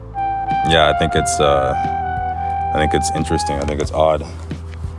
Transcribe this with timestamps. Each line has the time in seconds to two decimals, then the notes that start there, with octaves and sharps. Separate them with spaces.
0.16 G5
0.46 G5
0.78 F5
1.09 F5
1.41 F#5
1.73 G5
2.03 F#5
2.35 G5
3.29 G#5